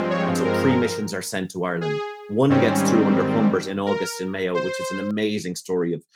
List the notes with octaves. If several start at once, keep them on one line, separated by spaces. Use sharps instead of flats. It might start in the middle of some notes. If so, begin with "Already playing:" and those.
Already playing: G2 F3 G#3 C4
C#5
A#4
G#4
G#2 D#3 G3 C4 C#4
A#4
C5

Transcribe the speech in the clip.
And so three missions are sent to Ireland. One gets through under Humbert in August in Mayo, which is an amazing story of